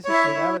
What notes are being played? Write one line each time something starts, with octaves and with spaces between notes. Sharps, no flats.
E4 C#5 E5